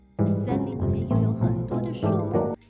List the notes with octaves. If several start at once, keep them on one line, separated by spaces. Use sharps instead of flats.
G#2 E3 G3
C#2 C#3 F#3
G1 F2 C3
A1 G2 E3 A3 C4
B1 A2 F3
B2 G#3 C4 F4
G#2 E3 A3 D4 G4
D#3 F#3 A#3 D4